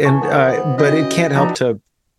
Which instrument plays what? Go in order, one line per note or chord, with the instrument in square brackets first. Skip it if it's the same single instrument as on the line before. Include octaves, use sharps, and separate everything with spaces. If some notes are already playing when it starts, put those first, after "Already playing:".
[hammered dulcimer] E3 [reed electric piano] G#5 A5 C#6
[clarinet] B3 [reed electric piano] A#4
[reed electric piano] B4 C5
[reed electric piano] C#4 F#4 [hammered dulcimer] B4 G5 [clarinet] D#5
[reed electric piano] F3 F#4 [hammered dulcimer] B3 D4 D#4 [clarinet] A#5